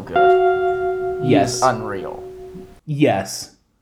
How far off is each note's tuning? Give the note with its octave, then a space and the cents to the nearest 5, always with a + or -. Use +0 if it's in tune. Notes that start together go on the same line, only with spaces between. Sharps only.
F#4 +10 F5 +0